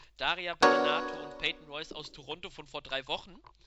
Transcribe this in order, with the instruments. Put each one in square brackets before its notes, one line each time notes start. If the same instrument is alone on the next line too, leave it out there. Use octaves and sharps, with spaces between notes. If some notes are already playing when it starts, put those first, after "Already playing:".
[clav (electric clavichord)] B3 D4 F#4 A#4 C#5